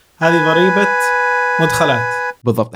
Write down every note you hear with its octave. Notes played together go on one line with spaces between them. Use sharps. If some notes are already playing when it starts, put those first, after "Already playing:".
B4 G#5